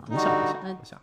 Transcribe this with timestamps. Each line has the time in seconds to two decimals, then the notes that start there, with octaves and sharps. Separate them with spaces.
0.10 D#4
0.13 G3
0.16 F#4
0.20 D3